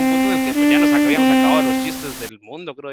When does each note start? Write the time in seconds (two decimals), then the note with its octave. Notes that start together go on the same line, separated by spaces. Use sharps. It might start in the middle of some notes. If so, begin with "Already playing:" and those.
Already playing: C4
0.54 D4
1.16 C4